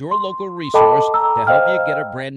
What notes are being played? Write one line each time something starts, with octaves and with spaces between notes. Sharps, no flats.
C6
A4 D#5 G5 A5 B5 D6
A#5 E6
C5 D#5 F5 G5 F6